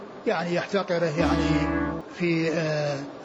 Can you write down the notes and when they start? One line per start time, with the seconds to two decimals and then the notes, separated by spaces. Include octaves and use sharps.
1.17 D2 E3 C#4 D4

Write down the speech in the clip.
يعني يحتقره يعني في آه